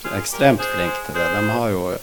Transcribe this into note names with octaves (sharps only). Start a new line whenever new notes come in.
A#2 F4 G#4
A#2 G4 A#4
G#3 G#4 C5
G#3
G#3 G#4 C5
G#3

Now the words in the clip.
ekstremt flinke til det. De har jo,